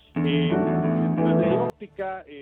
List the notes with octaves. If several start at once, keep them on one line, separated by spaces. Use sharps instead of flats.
E2 D3
E2
F#2 A3 D4 F#4
E2
E2 A2
E2 E3 A3
G2
B2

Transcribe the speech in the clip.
desde mi óptica,